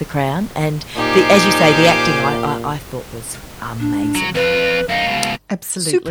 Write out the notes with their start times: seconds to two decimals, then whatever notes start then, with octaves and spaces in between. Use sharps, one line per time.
0.97 A#2 D#4 G4 C5 F5 G#5 D6
3.80 D4
4.15 F#3
4.35 F2 F4 B4
4.89 F#2 D#4 F5
5.06 C#2 B2